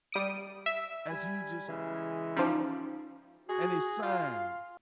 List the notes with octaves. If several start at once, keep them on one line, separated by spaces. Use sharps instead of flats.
G3 D#6 D7
E5
G3 G#5 B5
C#3 E3 G#3
F3 G3 C#4 D#4
F#4 G#4
F4 F5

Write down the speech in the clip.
As he just hung there. And his sign